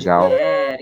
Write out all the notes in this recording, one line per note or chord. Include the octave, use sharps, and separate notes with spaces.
C#5
C5
D#5
C#5